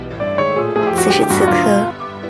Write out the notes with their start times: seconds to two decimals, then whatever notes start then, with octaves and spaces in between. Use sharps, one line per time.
0.20 G2 D5
0.38 D#3 G#3 C#5
0.56 A#2 G#4
0.76 F3 A3 G#4
0.87 G4
0.93 F2
0.98 F#4
1.10 D3 F3 G#3 G4
1.23 G4
1.30 G2 F#4
1.41 F#4
1.48 D3 F#3 A3 F4
1.66 B2